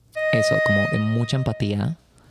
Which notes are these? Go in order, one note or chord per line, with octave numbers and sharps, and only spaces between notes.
D#5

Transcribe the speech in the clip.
eso, como de mucha empatía,